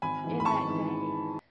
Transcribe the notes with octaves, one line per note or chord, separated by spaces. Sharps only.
G#1 G#5 B5
G#2 E3
B5
G#1 A5 C#6
G#2 E3